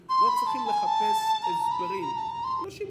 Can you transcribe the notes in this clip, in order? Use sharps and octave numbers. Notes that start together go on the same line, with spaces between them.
C6
B5
A5
G#5
A5
A#5
B5
A#5
A5
A#5
C6